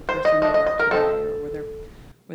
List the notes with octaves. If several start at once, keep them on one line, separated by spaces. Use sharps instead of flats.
C5
D#5
A3 D4 D#5
D#5
D#5
A#4
F3 C4 D#4 A4